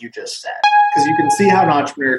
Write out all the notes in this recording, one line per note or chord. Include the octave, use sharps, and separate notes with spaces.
G#5